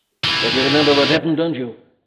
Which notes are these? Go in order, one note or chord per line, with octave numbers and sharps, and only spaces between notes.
C#2 E3